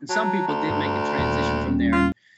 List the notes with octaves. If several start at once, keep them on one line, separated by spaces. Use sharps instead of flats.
F#3 A5 A#5
D2
G2
D#1 D#2
G3 C#4
F4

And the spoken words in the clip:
And some people did make a transition from there.